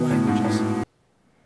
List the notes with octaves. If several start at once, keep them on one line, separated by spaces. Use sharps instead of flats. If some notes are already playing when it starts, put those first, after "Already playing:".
Already playing: B2
A2
G#2
A2